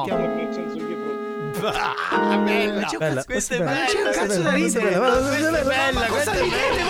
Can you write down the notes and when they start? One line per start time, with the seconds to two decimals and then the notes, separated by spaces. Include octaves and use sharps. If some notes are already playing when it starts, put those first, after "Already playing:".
0.11 A3 A#3 C4 G#4 E5
0.79 G#4
2.12 G#3 D#4 F4 G4 A4 A#4 A#5 F#6
3.88 G#4
4.05 C5
4.46 F#3
4.82 F#4
5.08 A#4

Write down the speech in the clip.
sentiamo. Che me senso che frutto. Ah, bella, Ma c'è un bella, cazzo- questa è ma bella, non c'è un cazzo da bella, ridere. questa è bella, Ma questa cosa è ridete bella.